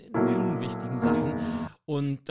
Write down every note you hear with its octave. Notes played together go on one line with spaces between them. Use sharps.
B1 A#2 F#3 A#3 E4
F#1 E2 D#3 A#3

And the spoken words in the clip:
in unwichtigen Sachen. Und